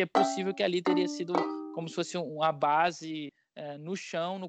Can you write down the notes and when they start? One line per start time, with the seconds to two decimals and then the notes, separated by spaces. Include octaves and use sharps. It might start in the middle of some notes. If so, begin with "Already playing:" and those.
0.15 C#4 E5 G5
0.86 D4
1.35 D#4 G4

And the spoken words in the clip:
É possível que ali teria sido como se fosse uma base é, no chão no